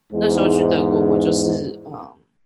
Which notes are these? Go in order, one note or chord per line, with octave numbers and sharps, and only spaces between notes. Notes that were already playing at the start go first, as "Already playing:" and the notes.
E2 G#2